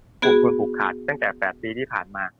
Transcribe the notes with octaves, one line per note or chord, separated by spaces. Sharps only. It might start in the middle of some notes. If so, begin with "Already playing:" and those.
B3 F#4 G#4